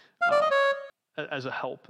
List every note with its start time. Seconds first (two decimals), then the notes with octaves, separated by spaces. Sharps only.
0.21 F5
0.31 D5
0.41 D#5
0.51 C#5